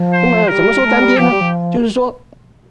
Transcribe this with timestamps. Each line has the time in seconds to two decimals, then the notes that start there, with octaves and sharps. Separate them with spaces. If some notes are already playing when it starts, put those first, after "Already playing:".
Already playing: F3
0.13 C5
0.48 G3 A#4
0.83 A3
1.00 G3
1.17 F3 G4
1.30 G3
1.40 F3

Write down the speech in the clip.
那么怎么说单边呢？就是说，